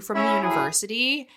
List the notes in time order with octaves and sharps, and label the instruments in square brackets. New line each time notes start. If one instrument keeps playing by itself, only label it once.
[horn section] C#4 E4
A2 F#3 E4 G#4